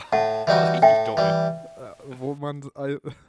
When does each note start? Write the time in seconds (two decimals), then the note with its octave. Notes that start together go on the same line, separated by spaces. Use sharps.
0.13 A2 F#5 A5
0.47 E3 G3 D#4 F#4
0.82 A2 E5 G5
1.17 E3 G3